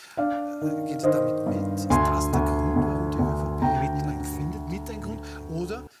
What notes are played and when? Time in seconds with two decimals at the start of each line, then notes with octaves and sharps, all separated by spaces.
0.17 D4 D5 F5
0.61 D#3
1.03 D#3 C5 D#5
1.46 G2
1.90 D2 G#5 C6
2.33 D2
2.76 D2
3.19 D2
3.61 D2 G5 A#5